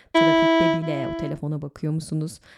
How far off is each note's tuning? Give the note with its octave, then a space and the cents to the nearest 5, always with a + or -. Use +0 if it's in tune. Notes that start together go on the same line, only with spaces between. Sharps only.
E4 -10
E4 +10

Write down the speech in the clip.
Trafikte bile o telefona bakıyor musunuz?